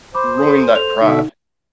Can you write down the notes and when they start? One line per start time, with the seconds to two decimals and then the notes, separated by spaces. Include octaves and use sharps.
0.15 C5 B5 D6
0.37 A4 D#6
0.75 A4 F7
1.01 B2 D3 D#4 E5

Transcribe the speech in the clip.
ruin that pride